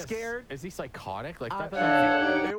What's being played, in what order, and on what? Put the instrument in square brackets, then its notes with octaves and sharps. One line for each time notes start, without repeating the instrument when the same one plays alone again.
[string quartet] D4 A4 [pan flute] C#5 [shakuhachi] F5 [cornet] F#5
[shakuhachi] D#4 [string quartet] G4